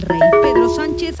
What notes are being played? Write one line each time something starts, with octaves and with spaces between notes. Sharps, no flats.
E4
E5
G#4
E4
F4